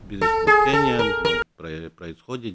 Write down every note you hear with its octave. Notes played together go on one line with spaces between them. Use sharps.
A4
G#4
A4
A#4
A#4